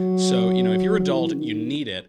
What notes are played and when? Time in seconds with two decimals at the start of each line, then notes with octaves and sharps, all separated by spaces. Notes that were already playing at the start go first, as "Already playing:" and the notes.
Already playing: F#3
0.99 F#3
1.11 E3
1.32 C#3
1.38 D#3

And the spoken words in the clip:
So, you know, if you're adult, you need it.